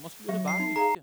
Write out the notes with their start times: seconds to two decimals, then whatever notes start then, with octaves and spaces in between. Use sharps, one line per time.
0.28 F#3 G4 E5
0.48 C7
0.60 D#4
0.76 G#4 F5 A#5